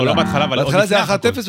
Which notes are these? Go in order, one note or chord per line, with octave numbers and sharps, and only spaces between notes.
F#2 A2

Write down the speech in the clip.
לא, לא בהתחלה, אבל עוד בהתחלה זה לפני היה 1-0, ההרחקות.